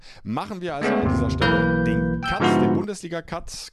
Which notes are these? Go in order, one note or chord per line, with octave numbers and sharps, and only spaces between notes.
G#3 A3 B3 C#4
G1 D#2 C3
B1 E3 A#3 B4 G6
G5 E6 G6
G#2 D3 F3 B3 E4 F#4